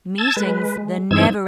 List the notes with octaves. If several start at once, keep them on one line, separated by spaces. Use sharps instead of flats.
A5 E6 G#6 A6
G#3 B4
G#3
G2 E3 C4 D#4 E6 G#6